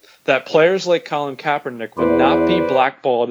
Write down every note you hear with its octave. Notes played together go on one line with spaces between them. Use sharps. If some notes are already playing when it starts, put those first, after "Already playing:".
E2 B4 C5 D5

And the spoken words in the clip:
that players like Colin Kaepernick would not be blackballed